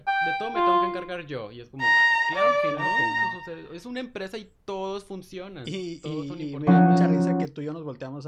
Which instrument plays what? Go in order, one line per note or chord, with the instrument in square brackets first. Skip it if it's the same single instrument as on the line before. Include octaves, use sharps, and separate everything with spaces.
[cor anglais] G5
F4
[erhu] A#5
D5
A#5
[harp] F3 F#3 C#4 D#4 F#4